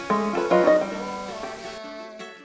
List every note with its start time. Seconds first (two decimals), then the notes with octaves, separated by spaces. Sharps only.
0.10 G#3 A3
0.33 F4 A4 B4
0.50 F#3 F4 B4 D#5
0.63 D#4 F#4 G#4 D#5
0.81 G3
1.43 G4